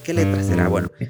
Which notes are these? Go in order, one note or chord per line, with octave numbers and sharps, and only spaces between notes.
G2
F2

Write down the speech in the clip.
¿Qué letra será? Bueno,